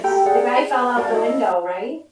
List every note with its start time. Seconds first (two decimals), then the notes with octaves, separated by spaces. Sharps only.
0.04 G4 A4 G5 A#5
0.26 G#4 D5 F5 F#5
0.96 F#4 D5 F5 A5
1.13 E4 D5 D#5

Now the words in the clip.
is. the guy fell out the window, right?